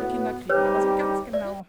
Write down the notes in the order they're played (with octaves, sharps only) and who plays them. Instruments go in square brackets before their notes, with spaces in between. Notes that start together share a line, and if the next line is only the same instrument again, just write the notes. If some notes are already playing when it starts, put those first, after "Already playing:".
Already playing: [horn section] A2 F#3 B3
[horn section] G3 C4 D#4 G4 [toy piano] B4 C#5
[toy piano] D5 E5